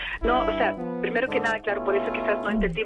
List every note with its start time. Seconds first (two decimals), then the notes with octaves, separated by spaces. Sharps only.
0.23 G2 E4
0.77 F3 B3
1.26 G#2 D3
1.67 B2 A3 C#4 E4 F4